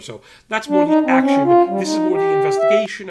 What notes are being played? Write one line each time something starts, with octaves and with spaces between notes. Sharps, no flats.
D4
D#4
C4
C#4
F4
G3
D#4
G4
E5